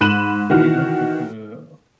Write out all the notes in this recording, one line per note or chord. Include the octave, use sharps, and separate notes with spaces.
G#2 B5 F#6 D#7 E7 F#7
D#3 E3 F#4 F6